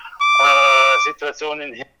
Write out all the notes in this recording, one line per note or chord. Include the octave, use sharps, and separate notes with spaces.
D6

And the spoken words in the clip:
äh, Situationen